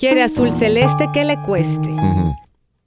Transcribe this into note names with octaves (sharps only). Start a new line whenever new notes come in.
D#4
E2 A#2
D3 G5 G#5 D6
D#3
G#5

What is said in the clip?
quiere azul celeste, que le cueste. Ujú.